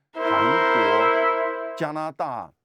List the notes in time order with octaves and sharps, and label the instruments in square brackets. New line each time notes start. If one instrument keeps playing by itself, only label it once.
[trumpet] E4 [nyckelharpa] A#4 C5